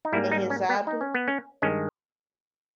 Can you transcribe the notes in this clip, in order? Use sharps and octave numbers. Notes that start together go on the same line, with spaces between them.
D#4
G#2 G3 A#3 E4
D#4
C#4
B3
D#4
C#4
B3
C#4
G2 D#3 G#3 C#4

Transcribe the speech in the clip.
é rezado,